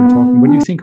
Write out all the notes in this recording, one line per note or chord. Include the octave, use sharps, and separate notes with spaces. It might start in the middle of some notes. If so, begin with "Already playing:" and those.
Already playing: B3
D4